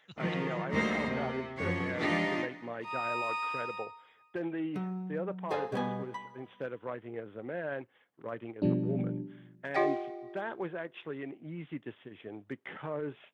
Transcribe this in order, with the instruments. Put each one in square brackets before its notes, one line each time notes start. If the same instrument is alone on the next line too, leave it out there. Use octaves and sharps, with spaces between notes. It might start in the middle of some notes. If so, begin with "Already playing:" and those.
[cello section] D#3 F3 F#3
D2 G3 A#3 D#4 C5
C3
F#2 F3 C#5
F3 G#3 D4 D#4 F4 G4
[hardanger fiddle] A#5 D#6
[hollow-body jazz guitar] F#3
G#4 A4 C5 F5 G#5 A#5
B2 G3 B3 G#5
B5
[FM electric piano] B2 F3 G3 D4
[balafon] F4 G4 D#5 F#5 G5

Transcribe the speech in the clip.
uh, you know, I was helped out in certain areas to make my dialogue credible. Then the, the other part of this was instead of writing as a man, writing as a woman. And that was actually an easy decision because,